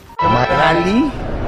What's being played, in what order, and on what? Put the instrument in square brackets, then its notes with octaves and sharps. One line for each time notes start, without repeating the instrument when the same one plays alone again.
[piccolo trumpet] A4 [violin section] E5 G5 [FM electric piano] B5